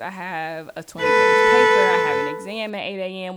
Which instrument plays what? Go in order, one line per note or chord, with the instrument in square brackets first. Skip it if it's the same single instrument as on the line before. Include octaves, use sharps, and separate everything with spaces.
[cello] A4 B4